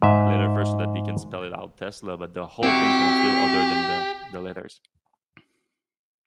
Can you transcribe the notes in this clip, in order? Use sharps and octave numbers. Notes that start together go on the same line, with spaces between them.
G#2 E5
C4 E4 F#4 G4